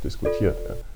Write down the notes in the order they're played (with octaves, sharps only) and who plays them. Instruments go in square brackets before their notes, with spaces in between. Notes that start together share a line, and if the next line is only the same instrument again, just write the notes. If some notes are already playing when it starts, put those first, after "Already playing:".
[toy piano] F4 A4 D5